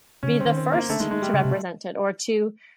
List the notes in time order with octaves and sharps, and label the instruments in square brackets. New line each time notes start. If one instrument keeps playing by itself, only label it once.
[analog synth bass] C3 [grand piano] C#4
[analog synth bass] D#3
D3
[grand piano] C4
[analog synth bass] D#3
[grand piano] C4
A#3
[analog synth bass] D3 [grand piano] A3
[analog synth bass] D#3 [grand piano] G#3
[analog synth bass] D#3 [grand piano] G#3
[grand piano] G3
[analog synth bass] C#3
C3